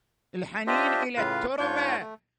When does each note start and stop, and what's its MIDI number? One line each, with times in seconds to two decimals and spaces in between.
0.67 1.03 62
0.67 1.03 65
0.67 1.03 67
0.67 1.03 72
0.67 1.03 75
0.67 1.03 76
1.17 1.46 45
1.17 1.46 49
1.17 1.46 65
1.17 1.46 71
1.17 1.46 77
1.59 1.96 44
1.59 1.96 62
1.59 1.96 65
1.59 1.96 73
1.59 1.96 85
1.59 1.96 91
2.00 2.14 57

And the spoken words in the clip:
الحنين إلى التربة